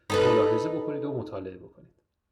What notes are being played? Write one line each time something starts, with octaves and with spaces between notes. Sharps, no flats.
D#4 A4 B4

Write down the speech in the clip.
ملاحظه بکنید و مطالعه بکنید.